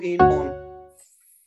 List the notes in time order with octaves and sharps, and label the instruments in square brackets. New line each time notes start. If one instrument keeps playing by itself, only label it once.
[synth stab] G1 D2 F#4 C#5 F#5